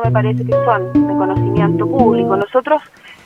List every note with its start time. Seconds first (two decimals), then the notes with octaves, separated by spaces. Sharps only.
0.04 B2
0.52 C#5
0.95 D4
1.36 A#2
1.57 E3
1.99 A#3